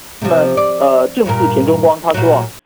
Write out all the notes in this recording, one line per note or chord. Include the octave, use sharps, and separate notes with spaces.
C3 F3
D5
G2 A#2 A#4
A#2 F#3